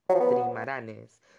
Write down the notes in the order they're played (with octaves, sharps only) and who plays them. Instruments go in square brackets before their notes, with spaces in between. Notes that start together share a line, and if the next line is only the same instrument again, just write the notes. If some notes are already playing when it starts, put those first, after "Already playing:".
[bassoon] F#3
F3
B3